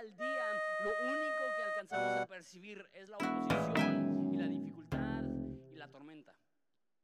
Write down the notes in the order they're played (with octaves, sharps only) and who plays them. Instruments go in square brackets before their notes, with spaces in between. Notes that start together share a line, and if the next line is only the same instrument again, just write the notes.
[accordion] D#5
B2 G3 F#5
[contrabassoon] E1 [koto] E4 F#4
[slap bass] A1 [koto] A#2 E3 G#3
[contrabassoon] F#2 [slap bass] D#3 G#3 B3 [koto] E5 G5 G#5
[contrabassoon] F1 [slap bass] C#2 [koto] C3